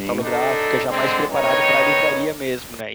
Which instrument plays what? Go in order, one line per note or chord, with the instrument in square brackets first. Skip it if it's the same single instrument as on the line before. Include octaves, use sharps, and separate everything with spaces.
[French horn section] F#2 D4 D#4 A4
D3 G#3 C4
G2 D#3 B3 D#4 C#5